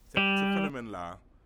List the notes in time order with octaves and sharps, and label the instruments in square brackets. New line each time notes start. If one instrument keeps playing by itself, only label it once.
[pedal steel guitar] G3